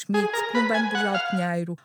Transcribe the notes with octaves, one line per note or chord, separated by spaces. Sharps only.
G#4
A#4
B4
G#5
F#5
F5